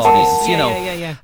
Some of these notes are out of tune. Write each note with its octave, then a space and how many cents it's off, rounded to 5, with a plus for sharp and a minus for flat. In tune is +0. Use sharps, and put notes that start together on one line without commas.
A#4 +0 F#5 +0 A5 +5